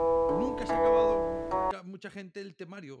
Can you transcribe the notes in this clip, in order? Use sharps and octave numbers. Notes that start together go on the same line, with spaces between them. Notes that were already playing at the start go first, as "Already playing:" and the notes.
Already playing: E3
D3
E3
F#3